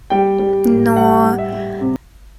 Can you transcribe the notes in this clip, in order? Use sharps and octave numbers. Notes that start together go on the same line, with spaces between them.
G3 G5
G3
A2
G3 F#5
G3
E5
G3
C3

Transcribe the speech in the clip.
Но,